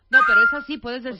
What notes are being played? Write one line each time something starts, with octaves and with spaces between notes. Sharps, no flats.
G6
D#6
F6